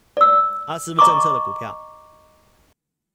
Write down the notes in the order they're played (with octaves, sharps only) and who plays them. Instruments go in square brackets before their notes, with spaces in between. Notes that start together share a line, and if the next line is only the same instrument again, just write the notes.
[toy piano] D5 E6
D#5 A#5 C#6 D6